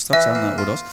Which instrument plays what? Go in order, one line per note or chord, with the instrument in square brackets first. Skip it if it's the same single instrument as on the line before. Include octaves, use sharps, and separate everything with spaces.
[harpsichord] E3 [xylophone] E5
[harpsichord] A#3
F4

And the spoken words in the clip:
straks aan de orde was...